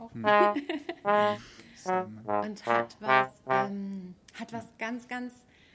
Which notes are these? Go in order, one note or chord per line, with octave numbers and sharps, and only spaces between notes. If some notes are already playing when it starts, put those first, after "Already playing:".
G#3
G#3
F#3
G#2
A#2
C3
C3